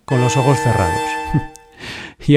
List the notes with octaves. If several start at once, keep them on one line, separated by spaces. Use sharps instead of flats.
D#3 G5 A5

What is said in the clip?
con los ojos cerrados. y